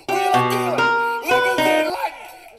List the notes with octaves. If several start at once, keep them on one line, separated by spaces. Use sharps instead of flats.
G4
B2
A#4
B4
D#4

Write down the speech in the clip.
wheeling dealing, limousine riding,